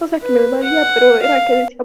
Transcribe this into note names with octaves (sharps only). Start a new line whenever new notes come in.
B4
F#5
F5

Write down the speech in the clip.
o sea que me valía, pero era que decía,